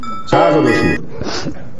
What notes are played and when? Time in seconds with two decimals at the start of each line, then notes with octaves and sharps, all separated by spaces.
0.03 E6
0.32 D#4 F#4 B4 C5 D5 G#5
0.65 D#6 G#6 A#6 B6 D#7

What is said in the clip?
Százados úr,